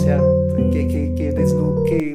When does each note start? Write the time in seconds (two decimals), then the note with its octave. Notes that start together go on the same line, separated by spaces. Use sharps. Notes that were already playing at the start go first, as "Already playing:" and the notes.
Already playing: F2 D3 F#3 C5
0.18 C5
0.58 E2 B2 G3 B3
1.37 F2 D3 F#3 A3 B4
1.51 B4
1.64 B4
1.77 A#4